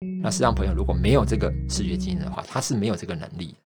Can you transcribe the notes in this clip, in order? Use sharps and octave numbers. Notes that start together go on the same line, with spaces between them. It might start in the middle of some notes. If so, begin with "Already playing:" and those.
F#3
C2
C3
D#3
F#3